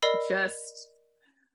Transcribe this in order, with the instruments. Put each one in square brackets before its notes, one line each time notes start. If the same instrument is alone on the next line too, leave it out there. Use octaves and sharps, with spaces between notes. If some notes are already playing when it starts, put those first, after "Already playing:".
[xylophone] A#4 D5 D#5 B5 E6 C7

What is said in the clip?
just